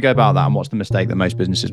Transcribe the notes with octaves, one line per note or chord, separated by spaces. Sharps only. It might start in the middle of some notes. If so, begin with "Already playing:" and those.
C#3
A#2